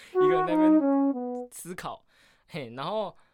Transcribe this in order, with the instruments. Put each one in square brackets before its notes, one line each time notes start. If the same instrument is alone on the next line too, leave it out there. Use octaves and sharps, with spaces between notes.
[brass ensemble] F#4
D#4
C#4
B3